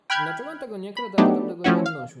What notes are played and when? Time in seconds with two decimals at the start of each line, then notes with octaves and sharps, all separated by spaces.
0.10 G5 B5 F6 F#6 G#6
0.97 B5
1.18 F#3 A3 B3 D4 D#4 G4
1.64 F3 A3 C4 C#4 E4 F#4
1.86 F5